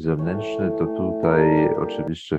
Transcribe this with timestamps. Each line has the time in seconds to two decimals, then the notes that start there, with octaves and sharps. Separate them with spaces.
0.18 A2 E3 A3 C#5
0.70 A2 E3 A3
1.22 D3 G3 A#3 A#4
1.40 A4
1.57 G4
1.74 D3 G3 A#3 G4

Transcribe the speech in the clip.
zewnętrzny, to tutaj oczywiście